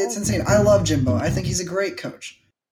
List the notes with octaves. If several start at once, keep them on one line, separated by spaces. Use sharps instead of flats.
D#1 A2
C2 G#2 B2 F#3
G#1
G2 A#3 D4
G1 C2
D1 C#2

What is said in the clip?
it's insane. I love Jimbo. I think he's a great coach.